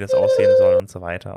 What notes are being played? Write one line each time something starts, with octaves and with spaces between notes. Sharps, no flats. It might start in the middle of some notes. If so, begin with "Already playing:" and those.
C5
D5
C5
A#4
C5